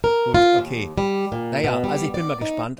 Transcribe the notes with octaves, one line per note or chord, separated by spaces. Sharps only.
A#4
F4
D#2
G3
A#2
B2
G3
D5
D#4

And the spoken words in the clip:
gut, okay. Naja, also ich bin mal gespannt.